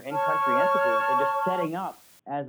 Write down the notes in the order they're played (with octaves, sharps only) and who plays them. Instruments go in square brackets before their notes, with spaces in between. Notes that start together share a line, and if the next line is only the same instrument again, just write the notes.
[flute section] C#5 A5 C#6 F6